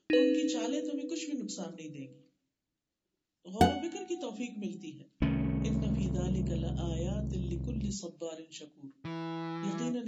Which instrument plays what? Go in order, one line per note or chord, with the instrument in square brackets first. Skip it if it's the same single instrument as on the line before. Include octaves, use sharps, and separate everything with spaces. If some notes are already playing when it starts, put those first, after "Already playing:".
[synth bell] D#4 B4
[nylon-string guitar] F#5
[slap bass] C2 D#3 A3 C#4
[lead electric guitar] E3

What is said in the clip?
تو ان کی چالیں تمہیں کچھ بھی نقصان نہیں دیں گی۔ غور و فکر کی توفیق ملتی ہے۔ ان نفی آیات لکل صبار شکور۔ یقیناً